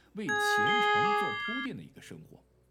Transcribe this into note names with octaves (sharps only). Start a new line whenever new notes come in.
G#4 G#6
C7 G7
D6
F6 G#6